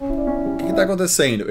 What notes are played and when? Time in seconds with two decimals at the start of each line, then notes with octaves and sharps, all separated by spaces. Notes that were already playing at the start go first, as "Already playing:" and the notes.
Already playing: C#4 C#5
0.09 E4
0.18 D5
0.27 C#4
0.45 G3
0.62 E4
0.72 E5